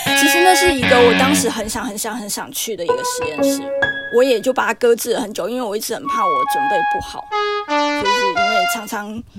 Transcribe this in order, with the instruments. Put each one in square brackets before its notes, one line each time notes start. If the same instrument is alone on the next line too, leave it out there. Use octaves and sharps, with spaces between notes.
[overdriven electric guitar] C#4
F#2
[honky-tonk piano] B4
E7
C#4
G#6
[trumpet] C#6
G#5
[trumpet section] G#4
D4
B4
F5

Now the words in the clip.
其实那是一个我当时很想、很想、很想去的一个实验室，我也就把它搁置了很久，因为我一直很怕我准备不好，就是因为常常